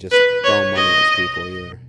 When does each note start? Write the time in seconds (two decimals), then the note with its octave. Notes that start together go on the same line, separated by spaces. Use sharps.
0.12 B4
0.44 C#5
0.76 D#5